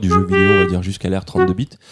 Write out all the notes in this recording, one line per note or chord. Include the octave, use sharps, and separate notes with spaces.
G#4
G4
F#4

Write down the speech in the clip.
du jeu vidéo, on va dire jusqu'à l'ère 32 bits,